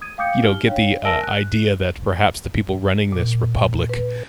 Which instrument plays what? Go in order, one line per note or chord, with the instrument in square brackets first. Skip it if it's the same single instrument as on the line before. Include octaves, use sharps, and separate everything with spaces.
[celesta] D#6 G#6 D#7
F5 G5 D6 D#6 G6 C#7
D#4 G4 F6 G7
D4 C#5 F5 G5
A#4 G#5 A5 E6 A#6 D7
F#6
[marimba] A#2
B4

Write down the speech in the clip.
you know, get the uh, idea that perhaps the people running this republic